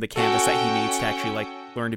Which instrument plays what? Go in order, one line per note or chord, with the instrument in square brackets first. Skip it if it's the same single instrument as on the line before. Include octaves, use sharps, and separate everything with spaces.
[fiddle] C#4 G5 [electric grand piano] F#4 A4